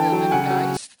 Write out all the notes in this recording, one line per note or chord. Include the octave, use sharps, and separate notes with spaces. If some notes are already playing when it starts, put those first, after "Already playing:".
Already playing: D3 E3 G5 A5
F#3
C#3 F#5 G#5
F#3